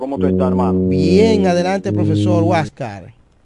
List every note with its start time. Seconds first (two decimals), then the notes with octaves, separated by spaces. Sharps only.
0.18 F#2
1.86 G#2